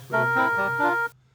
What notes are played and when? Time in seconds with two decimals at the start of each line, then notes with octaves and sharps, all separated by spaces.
0.13 A3 A#4
0.36 C4 E4
0.57 G3
0.79 D4 F4